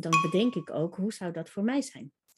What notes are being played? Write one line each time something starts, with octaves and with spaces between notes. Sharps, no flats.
C#6 D#7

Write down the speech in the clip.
dan bedenk ik ook hoe zou dat voor mij zijn.